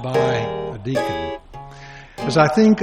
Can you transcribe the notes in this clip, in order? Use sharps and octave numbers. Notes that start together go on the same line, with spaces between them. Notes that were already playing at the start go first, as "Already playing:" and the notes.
D#2 G3 G#4 A#4
E4 G4 G#4 C#5 D5
C#3
G3 G#3 A#3